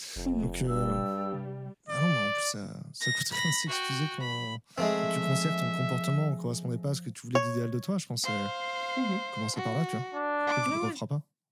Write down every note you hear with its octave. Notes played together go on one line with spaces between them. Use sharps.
F1 F2
G2 G3 E6
C3
D5
A#6
B5 A#6
F#4 G5
B5
F3 G#3 A3 C4 E5
C#5
C5 F5
F#4
D4
D6